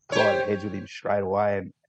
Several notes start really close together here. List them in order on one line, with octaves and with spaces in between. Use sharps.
C#5 G4 C5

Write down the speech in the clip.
collided heads with him straight away, and